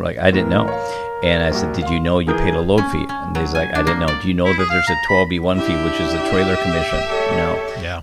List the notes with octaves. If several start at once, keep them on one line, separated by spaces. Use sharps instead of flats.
A2 E3 A#4
C#5 F5
A#1 G3 F#4
F5 C6
E3 G#4 A#4 G6
C#4
C#4
F#3
G#5
D4
A#3
D5
E4
G#4
F5
A#5
B5
D4 E4 G4 E5
A4 C#5